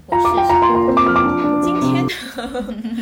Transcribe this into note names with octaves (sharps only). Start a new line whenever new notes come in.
F4 A#5
D6
F4
G5
F4 A#5
C6
A#3
C6
C4
D6
F3 F6
D6
D4
D4
F3
C3